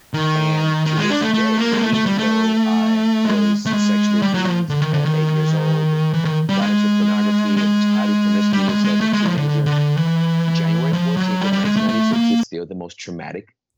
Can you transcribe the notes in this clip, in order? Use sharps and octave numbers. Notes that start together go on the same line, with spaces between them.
D#3
D#3
G#3
D4
A3
A3
A#3
G#3
A3
A3
G3
A3
G#3
A3
G#3
G3
F#3
F3
D3
D#3
D3
D#3
E3
D#3
G3
G#3
G#3
G3
G#3
G#3
A3
G#3
F3
D3
D3
D3
E3
F3
F#3
G3
G3
G#3
A3
A3
A#3